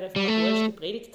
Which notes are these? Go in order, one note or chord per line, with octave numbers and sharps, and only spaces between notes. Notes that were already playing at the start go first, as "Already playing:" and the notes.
G3
A3